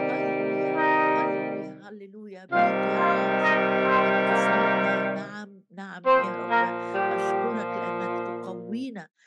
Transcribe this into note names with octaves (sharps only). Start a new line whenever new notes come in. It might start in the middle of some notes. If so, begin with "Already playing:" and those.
Already playing: C3 D#3 G3
D#4 D#5
C3 D#3 G3 F4 F5
F4 F5
D#4 D#5
C4 C5
A#3 A#4
A#2 F3 C4 C5
A#3 A#4
G3 G4